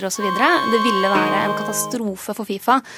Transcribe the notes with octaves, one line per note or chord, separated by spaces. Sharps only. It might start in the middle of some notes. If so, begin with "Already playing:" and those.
C5 C6 C#6
D#3 G#3 D#5